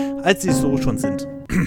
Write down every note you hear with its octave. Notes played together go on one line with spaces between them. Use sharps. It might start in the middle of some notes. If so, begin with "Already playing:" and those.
Already playing: C#4
F1 D#2 C#3 C4
C#4